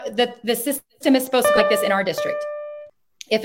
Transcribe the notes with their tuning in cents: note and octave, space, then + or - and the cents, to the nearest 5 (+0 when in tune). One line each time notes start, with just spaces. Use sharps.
D5 +10
D5 +15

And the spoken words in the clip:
the, the system is supposed to like this in our district. If